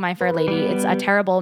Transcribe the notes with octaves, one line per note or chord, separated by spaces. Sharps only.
B4
G3 B3